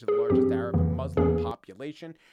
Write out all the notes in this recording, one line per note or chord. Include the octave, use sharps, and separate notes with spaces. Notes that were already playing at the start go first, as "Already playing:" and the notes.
G#4
G2 F3 C4 G4
F2 C#3 E3 A#3
E2 E3 A#3 C#4 G#4